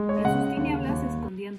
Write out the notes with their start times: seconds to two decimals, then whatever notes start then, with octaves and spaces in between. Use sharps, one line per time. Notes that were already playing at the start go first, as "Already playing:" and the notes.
Already playing: G#3
0.09 C#5
0.17 D#5
0.24 C#3 F#5
0.57 D#2
0.89 D#2